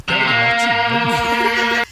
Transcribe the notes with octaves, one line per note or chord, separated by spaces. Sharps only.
C3
A#3